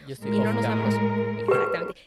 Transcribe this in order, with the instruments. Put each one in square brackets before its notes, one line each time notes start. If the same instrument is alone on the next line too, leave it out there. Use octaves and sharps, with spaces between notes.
[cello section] A2 G#3 A#4
[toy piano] G4 B4